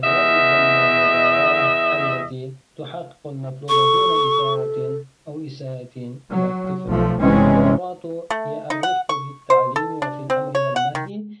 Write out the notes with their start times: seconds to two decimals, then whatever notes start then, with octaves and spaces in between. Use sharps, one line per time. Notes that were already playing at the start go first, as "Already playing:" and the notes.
0.04 E2 D#5 E5
3.69 A4 C#6
6.30 F#3
6.86 B1 F3 A3
7.20 G1 C3 E3 G#3 C4 C#4
8.30 A3
8.70 D#4
8.83 F#5
9.09 C#6
9.50 C5
9.76 A4
10.02 D4
10.30 C4
10.55 C#5
10.76 F#5
10.95 D#3